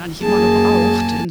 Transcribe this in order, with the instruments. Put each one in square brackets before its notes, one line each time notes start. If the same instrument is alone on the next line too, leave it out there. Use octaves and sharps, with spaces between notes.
[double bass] F#2 [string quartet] A#3 [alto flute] G#4 [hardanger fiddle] G#5 A5